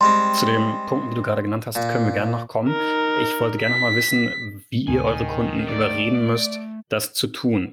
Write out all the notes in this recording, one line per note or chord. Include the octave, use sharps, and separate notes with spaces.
G3 G#3 C4 C6
A#2
D#4 A#4
B6
D2 A2 C3 D#3 G#5
A3 D5